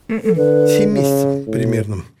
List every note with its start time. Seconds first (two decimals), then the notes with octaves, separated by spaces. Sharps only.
0.24 A4
0.36 D3 B4
0.92 C#3
1.47 A2